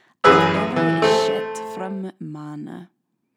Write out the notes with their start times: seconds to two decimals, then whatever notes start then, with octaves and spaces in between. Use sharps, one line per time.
0.24 A1 F#2 E4 G#4 B4 E6
0.76 E3
1.02 A3 C5